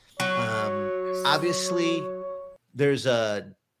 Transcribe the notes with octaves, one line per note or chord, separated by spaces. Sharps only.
F#3 C#5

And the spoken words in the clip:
um, obviously there's a